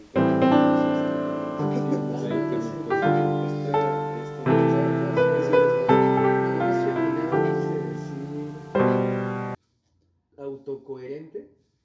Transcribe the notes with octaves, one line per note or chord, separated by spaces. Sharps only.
A2 E3 G3 C4
C4
D4
D3 G3
E4
G4
D3 G3 F4
A4
C3 E3 A3
B4
B4
C3 G3 A4
A4
G4
F4
E4
D3 F3 A3 G4
B2 G3 C5